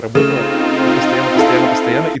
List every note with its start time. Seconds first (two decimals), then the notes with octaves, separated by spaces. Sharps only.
0.15 C#3 A3 C4 D#4 F4
1.37 E4 A4 F5